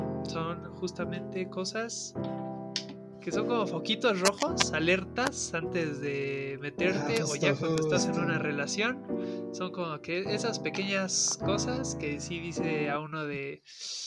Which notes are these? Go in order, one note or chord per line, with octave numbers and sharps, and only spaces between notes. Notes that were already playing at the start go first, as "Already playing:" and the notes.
Already playing: F2 C3 D#3 G#3
C3 F3 G#3
C3 E3 G3
C3 F3 A#3 D4
E2 B2 F#3 A3
B2 F#3 B3
E3 G3 A#3 D4
A2 E3 G3 B3
A#2 F#3 A#3 D4
C3 D#3 G3 B3
E2 C#3 E3 A3
D#3 F#3 A#3 D4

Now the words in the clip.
son justamente cosas que son como foquitos rojos, alertas antes de meterte o ya cuando estás en una relación. Son como que esas pequeñas cosas que sí dice a uno de